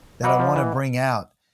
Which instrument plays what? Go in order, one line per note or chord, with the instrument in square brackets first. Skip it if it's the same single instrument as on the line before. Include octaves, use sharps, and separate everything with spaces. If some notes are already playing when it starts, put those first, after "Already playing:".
[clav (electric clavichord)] F#3 [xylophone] D#5 F#5 B5 D6
[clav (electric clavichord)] F3
E3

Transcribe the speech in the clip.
that I want to bring out.